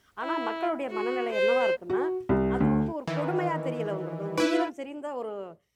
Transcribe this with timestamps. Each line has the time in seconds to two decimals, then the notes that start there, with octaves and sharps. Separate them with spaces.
0.20 E4
0.90 F#4
1.32 C5
1.90 F#4
2.29 C2
2.60 D2
3.07 D#3 E3
4.38 D#4 E4 B4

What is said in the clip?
ஆனால் மக்களுடைய மனநிலை என்னவாக இருக்குன்னா அது வந்து ஒரு கொடுமையாக தெரியல உங்களுக்கு. அது ஒரு வீரம் செறிந்த ஒரு